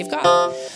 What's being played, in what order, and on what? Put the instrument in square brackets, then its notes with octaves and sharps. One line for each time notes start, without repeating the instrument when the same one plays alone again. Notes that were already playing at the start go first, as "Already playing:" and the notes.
Already playing: [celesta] D4 G4 B4 E5 G5
[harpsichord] F3 [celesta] G4 C5 E5